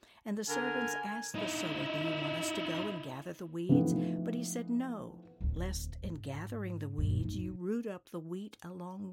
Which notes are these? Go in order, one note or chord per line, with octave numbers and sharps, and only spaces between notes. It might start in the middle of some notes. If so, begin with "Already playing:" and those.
D3 A#4 G#5
D#4 E4
E3 F3 A3 B3 C4 D#4
D1 D2
G#2
F#2 A#2
A1 D#4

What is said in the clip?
And the servants asked the sower, Do you want us to go and gather the weeds? But he said, No, lest in gathering the weeds you root up the wheat along